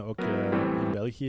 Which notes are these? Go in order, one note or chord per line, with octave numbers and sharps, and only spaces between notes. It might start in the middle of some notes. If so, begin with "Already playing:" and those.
F#3 B3 E4 A#4
A2 E3 G3 C4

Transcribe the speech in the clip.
ook uh, in België.